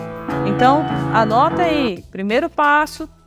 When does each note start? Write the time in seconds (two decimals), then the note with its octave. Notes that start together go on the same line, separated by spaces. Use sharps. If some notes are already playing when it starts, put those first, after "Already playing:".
Already playing: A2 E3
0.28 E2 C#3 E3
0.59 F#5
0.89 E2 C#3 E3
1.50 F#2 E3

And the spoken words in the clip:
Então, anota aí, primeiro passo,